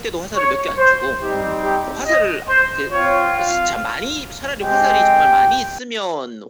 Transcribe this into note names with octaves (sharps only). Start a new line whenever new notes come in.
C#5
C5
G3 C4 D#4 G4
G4
D#5
C5
C4 F4 C#5
F5
G#3 C4 G4 G5